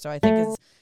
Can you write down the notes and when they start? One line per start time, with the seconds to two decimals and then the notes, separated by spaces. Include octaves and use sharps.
0.23 A3